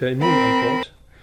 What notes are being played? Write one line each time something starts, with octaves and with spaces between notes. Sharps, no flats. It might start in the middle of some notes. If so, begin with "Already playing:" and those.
C4 A#4 B5